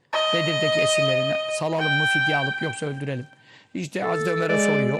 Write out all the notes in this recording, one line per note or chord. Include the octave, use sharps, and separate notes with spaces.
D#5
G5
A4
G#3 D5